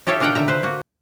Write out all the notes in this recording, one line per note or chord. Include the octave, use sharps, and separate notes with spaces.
D#4 G4 A4 C#5 E5 F5
A#2 D4 D#4 A#4 F#5 G5
D3 E5 A#5
B4 C5
A#3 F#4